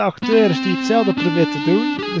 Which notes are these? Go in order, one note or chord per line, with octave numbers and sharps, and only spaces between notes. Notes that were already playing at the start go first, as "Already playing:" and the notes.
B3
C4
D4
G4
G#4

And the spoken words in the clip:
acteur is die hetzelfde probeert te doen, er